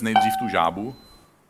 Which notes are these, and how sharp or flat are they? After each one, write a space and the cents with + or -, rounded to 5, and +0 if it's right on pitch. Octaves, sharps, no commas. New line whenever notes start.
G5 -35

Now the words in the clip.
nejdřív tu žábu.